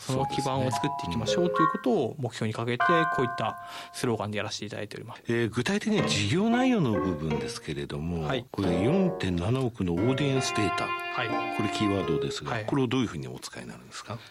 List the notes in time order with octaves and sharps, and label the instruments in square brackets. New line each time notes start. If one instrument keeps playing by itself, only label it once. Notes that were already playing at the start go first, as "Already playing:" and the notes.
[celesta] G#5
F5 G#5 B5
G#4 C5
C6 C#6 F6 G6 A#6
[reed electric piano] F5 C6 D6 F#6 G6
[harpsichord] D2 C5 D#5
[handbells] F4 F#5
D4 F#4 C5
[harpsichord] A#3
[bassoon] F#2 [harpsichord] A#2 A4 [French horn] G3 [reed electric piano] F4 G4 C#5
[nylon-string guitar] A2 G3
[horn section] F4 [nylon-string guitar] G4
[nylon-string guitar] D4 G5
G#4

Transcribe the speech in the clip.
その基盤を作っていきましょうということを目標に掲げてこういった スローガンでやらせていただいております、えー、具体的には事業内容の部分ですけれども、はい、これ4.7億のオーディエンスデータ。はい。これキーワードですが、はい、これをどういうふうにお使いになるんですか？